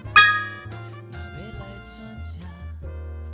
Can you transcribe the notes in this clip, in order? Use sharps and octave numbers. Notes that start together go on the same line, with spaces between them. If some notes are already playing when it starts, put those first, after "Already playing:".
D#6 G#6 A#6